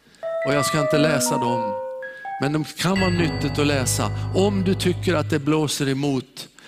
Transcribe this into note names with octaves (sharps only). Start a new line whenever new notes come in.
E5
B6
D6
D#5
B3
F6
A#5
C5
G#6
G5
A1 G#2 D#3 G#6 B6 E7 F7
G#1 E2 G#2 C#3